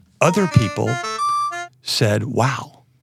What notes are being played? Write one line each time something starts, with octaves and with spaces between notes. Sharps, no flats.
A#4
D#4
D4
F4
A3
D6
F4